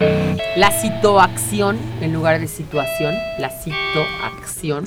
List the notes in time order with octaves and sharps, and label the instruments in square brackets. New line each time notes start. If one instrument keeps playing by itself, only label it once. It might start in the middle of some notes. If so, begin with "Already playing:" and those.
[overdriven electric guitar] F#2 D#3 [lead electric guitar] A3 B3 [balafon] A4 D#5
[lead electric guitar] D#2 C#5 [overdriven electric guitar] E5
[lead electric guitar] A#2 E4
[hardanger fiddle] E5
G4 C#6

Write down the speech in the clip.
La citoacción en lugar de situación. La citoacción.